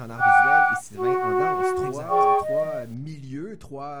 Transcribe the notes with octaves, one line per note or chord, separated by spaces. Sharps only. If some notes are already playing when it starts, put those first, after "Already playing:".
F#5 G5 D6 F#6
F#4
G#4 D5 G5 C#6
D#5